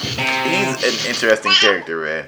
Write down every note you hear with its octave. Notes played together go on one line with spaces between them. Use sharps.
C3